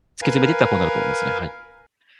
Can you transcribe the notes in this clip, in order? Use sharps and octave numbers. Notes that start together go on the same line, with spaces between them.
A#4 B4 F5 G#5